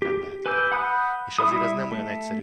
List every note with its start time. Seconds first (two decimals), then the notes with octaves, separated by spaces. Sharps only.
0.02 G4
0.46 B4 G#5 D6 E6 G6
0.72 F#5 B5 D#6 F#6 G6
1.38 G3 E4 E5 B5 D#6
1.92 A3